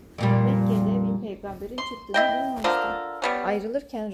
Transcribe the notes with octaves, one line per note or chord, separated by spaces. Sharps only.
F2 A#2 G3
C6
E4 D#5 G5
D3 F3 A4 A#4
G3 B3 C#4